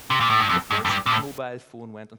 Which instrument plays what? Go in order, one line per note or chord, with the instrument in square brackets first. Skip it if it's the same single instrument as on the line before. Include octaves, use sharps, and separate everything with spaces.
[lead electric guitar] C3
A#2
A2
G2
F2
G2
F2
G2
A#2
A2